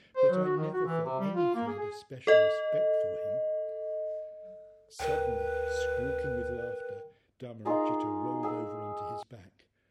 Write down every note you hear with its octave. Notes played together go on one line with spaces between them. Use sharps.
C5
F#3
F#4
D#3
F#4
E3
C3
G3
F4
A#3
G#4
G#4
A4 D#5
D2 A#4 B4 G5
D#4 F4 G#4 A#4
G#4 E6